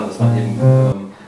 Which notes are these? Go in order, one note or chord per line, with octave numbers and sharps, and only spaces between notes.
A#2
C3